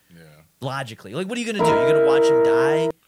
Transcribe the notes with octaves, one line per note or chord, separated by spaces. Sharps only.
E4 A#4